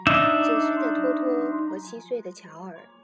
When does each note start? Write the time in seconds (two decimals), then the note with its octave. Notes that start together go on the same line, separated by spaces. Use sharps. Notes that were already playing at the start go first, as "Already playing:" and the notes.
0.07 D4 D#4 E5